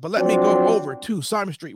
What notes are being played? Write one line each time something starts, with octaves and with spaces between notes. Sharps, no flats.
F3 F#3 C4 D4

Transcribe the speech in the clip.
But let me go over to Simon Street.